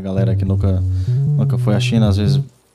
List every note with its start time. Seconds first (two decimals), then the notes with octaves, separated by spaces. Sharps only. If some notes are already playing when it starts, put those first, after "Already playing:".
0.17 A#2
0.32 G2
0.48 G2
0.63 F#2
1.07 B2
1.17 C#3
1.27 D3
1.37 C#3
1.51 B2
1.96 B2
2.06 F#2
2.16 G2
2.26 C#3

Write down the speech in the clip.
galera que nunca nunca foi à China às vezes